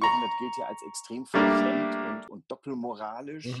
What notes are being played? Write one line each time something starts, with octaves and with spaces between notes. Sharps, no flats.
A#5 C#6
G3 A3 A#3 D4